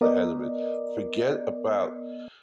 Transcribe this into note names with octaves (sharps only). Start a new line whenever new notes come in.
B3 A#4 D5 D#5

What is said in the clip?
the head of it. Forget about